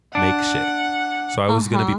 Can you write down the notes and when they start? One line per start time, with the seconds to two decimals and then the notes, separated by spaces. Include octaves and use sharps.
0.15 D4 F#5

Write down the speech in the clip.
make shit. So I was going to Uh-huh.